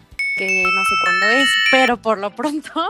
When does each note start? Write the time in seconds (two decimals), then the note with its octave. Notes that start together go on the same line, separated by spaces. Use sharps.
0.19 C#7
0.48 E7
0.65 E6
0.86 E6
1.06 A6
1.22 A#6
1.40 F#7
1.54 F#7
1.66 D7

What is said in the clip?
que no sé cuándo es, pero por lo pronto